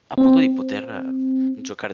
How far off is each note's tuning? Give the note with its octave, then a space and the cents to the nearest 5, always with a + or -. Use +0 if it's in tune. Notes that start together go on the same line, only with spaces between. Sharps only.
C4 +0